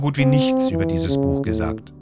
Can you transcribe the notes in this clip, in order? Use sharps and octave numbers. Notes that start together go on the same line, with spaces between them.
C4
E3
C#3
A2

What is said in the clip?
gut wie nichts über dieses Buch gesagt.